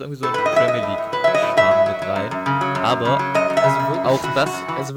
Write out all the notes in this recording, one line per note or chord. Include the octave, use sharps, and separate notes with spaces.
A2 A4
A2 B4
D#5
F#3 E5
F#3 D#5
A2
A2
F#3 B4
F#3 E5
D#5
A2
A2 E5
F#3
F#3
F#3
F#2
F#2
C#3
F#3
F#2
F#2
C#3
F#3
F#2 D#5
F#2
E5
C#3
F#2
F#2
E3
E3 F#4
F#2
F#4
F#2
E3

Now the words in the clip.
irgendwie so ein Premier League Charme mit rein. Aber also wird, auch das. Also